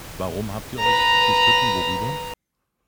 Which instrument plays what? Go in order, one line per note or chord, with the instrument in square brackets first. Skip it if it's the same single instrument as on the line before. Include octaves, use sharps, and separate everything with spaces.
[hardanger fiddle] B4 A#5